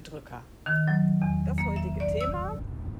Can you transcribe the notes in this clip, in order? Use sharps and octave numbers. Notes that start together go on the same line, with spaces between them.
D#3
F#3
E2
A#3
E5
D5
E6